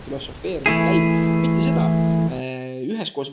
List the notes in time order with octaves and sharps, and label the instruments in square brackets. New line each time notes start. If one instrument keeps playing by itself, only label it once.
[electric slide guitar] E3 A3 E4 G#4